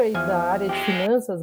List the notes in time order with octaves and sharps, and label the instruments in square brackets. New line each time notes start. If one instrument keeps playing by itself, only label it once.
[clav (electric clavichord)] E2 F3 G#5 [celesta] F6
[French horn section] F2 G#3 [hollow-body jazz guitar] G4